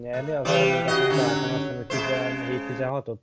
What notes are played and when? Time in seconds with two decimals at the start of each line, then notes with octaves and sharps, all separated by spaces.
0.13 A3
0.45 E3 G3 D5
0.88 C#3 F#4 D#5
1.10 D3 F#3 C#4
1.90 C#3 G#3 C5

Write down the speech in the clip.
nyerni, az eredményt azt nem találtam, azt hiszem, hogy 17-16-ot,